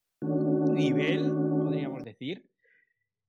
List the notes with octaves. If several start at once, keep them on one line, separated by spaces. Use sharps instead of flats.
D#3 A3 C#4 D4 F#4